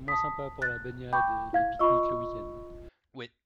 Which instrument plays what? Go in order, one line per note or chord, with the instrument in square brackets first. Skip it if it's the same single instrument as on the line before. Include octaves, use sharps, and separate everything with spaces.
[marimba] A5 D#6 [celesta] B6
[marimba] F#6 A6
[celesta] G5 B5 D6 [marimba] C#6 G6
[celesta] E4 F5 G#6
[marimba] F4 D#5 [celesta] B5 C#6 E6